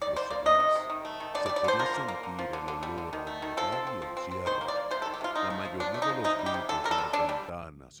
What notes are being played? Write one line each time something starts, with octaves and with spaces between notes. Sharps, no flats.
D#3 D5
A#3 C5
A#3 D5
C3 D#5
D#3
C3
D#3
A3
D#3
D3 D5
D5
G3
D5
D3 C5
F3 A#4
A#3
A#3
D3
F3
D3
D3
G3
D3
D#3
A3
D#3
F3 A4
C4
C4
F3
C4
C4
D#3 C5
A#3
D5
A#3
C3 C5
A4
D#3
G4
C3 F4
F3 D#4
A3
F3
F3 D4
A3
D#4
F3
C3 D#4
G3
G4
C3
D3 A4
G3 A#4
A4
D3
D3 D4
G3